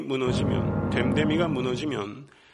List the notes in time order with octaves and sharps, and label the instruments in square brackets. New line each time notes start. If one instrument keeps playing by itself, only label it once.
[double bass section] G1 C#2 A#2 D#3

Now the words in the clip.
무너지면, 됨됨이가 무너지면